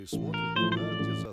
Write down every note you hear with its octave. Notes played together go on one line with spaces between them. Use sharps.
A1
A#4
A2 F3 A3 C5
C5
D5
A1